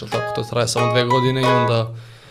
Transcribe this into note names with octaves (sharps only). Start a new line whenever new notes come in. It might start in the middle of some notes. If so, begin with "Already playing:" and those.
G#4 D#5 G#5
G#4 D#5 C#6
B5
G#4 B4 D#5 C#6